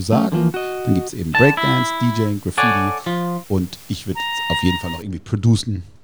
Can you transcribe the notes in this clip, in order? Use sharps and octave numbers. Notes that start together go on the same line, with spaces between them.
A3 A#3 C#4
D3 E3 F3 A#3
F#4 D#5
D3 A5
E4
A4 C#5 D5 F#5 G#5
F3 F4
A#5